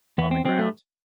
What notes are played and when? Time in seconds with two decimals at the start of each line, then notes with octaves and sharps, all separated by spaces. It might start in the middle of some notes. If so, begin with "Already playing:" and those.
0.18 E2 B3
0.31 C4
0.45 D#3 F#3 C4
0.59 A3